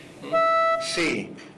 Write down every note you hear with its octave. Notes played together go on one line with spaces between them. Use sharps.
E5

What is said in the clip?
Sí.